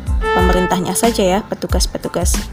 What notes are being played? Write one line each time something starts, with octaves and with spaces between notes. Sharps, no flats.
A4